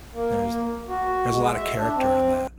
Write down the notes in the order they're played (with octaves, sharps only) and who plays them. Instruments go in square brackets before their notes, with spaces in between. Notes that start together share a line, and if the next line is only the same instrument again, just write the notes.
[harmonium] A#3
F#4
G#3
E5
D4
C4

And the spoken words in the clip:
There's there's a lot of character in that.